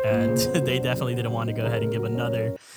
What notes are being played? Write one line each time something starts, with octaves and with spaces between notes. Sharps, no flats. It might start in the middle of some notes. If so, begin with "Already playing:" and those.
Already playing: C5
A#2
C#3
B3
F#3
D4
C#3
B3
F#3
D#4
C#3 A#4
A3
F#3
C#4